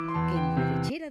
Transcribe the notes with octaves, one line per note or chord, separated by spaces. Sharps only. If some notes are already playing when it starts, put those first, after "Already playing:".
Already playing: E3 D6 E6
C6
E2 A5
G5
C3